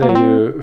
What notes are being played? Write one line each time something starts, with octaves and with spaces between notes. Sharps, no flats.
A#3
F#3
C4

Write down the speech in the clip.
är ju